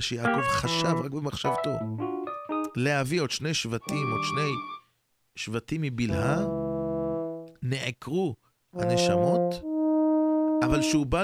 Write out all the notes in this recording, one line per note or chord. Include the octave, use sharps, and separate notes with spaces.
A#3 G4
C#5
E3
B4 D5 E5 F#5 G#5 B5
E5
A2
D4 F4 F#4
D5 D#6
D#4 G#4 D#6
D#3 G3 D4 C#6 D6
C#2 E3
F3
D#4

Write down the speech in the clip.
שיעקב חשב, רק במחשבתו, להביא עוד שני שבטים, עוד שני שבטים מבלהה, נעקרו הנשמות, אבל כשהוא בא